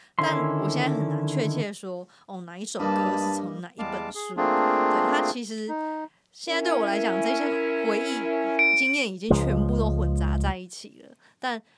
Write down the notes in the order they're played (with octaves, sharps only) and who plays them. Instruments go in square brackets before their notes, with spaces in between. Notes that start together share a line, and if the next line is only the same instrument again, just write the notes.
[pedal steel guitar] D3 D#3 C#4 E4 C6
[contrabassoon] G2 [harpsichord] G3 A#3 D#4 [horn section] B4 D#5 A5
[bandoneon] E2 G3 G#3 F5 A5 D6
G#4
A3 A#3 C4 D4 F4 G#4
D#4
[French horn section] C#4 E4 A#4
[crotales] D7
[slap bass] C#2 F3 G#3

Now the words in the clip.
但我现在很难确切说哦哪一首歌是从哪一本书，对它其实现在对我来讲这些回忆经验已经全部都混杂在一起了，但